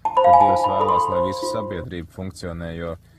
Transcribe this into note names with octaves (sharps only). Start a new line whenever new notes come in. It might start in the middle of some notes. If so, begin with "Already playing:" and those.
A5
C5 B5
F5
G#5
A5
F4
B5
A4 B5
C6
C5
F4